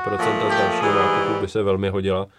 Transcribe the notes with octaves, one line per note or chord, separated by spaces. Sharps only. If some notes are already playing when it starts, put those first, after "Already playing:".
Already playing: F#4
A#2 F3 A3
G4
G#2 E3 G3 G#4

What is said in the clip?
procenta z dalšího nákupu by se velmi hodila.